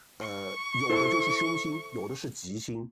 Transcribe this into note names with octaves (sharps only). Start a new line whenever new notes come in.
C#6
E4 A4 C5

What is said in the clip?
呃，有的就是凶星，有的是吉星。